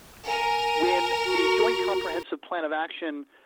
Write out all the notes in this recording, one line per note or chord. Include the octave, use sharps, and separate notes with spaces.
A#4 G#5
F#4